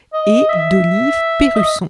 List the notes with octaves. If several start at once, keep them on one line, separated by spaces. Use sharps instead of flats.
D#5
E5
D#5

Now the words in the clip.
et d'Olive Perrusson.